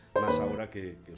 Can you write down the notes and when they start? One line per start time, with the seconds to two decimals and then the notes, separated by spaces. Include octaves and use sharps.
0.16 C5
0.28 D#2 B4